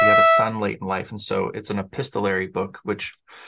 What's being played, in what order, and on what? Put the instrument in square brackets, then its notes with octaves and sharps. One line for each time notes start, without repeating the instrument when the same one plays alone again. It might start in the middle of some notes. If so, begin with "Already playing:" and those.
Already playing: [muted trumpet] E5